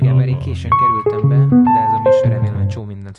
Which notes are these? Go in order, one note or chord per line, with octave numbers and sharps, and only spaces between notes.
C3
F2
C#6
G#4
C#3
B3
A5
C5
A#2
G#2
G2